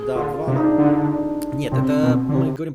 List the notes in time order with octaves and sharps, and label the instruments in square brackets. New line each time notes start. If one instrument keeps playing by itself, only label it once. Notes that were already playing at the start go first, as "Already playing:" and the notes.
Already playing: [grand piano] G#4
[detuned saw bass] D3 [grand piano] F4
[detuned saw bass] C3 [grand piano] D4
[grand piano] D#4
D4
[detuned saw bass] D3
[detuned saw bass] C3 [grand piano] C4
[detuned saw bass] B2
D3
C3